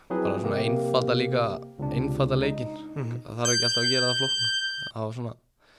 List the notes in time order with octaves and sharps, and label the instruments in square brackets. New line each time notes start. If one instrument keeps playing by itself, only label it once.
[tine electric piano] F3 F#3 C4 E4 G#4 B4
C3 A#3 G4
C#2 C3 D4
D#4
[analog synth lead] G6